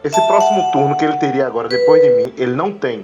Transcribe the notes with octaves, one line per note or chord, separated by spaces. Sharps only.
E5 A5
F#5
B4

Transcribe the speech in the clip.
Esse próximo turno que ele teria agora, depois de mim, ele não tem.